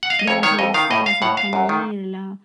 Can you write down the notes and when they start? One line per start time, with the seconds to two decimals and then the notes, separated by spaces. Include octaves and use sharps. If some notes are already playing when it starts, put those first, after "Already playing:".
0.03 F#5
0.10 F5
0.19 D#5
0.27 F2 C#5
0.43 D#3 C#5
0.59 F2 D#5
0.74 D#3 F5
0.90 A2 D#5
1.06 F5
1.22 A2 F#5
1.37 F5
1.53 F#2
1.69 D#3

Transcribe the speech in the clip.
la entrevista, de la cercanía y de